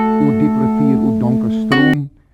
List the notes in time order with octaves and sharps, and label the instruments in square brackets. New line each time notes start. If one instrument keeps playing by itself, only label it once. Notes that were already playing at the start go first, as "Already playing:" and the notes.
Already playing: [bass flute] A3 [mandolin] F#4 A4
[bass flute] C4 [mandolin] F#4